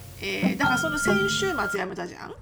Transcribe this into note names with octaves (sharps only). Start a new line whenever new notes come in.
F#3 G#3 C4
F#1 E2 G5 A5 A#5 F6
G#1 D3 G#3 A3 F#4 B6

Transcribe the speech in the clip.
えーだからその先週末辞めたじゃん。